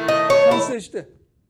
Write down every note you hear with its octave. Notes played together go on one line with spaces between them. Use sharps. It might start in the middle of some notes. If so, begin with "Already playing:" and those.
Already playing: D#3 A3 E4
D#5
C#5
E4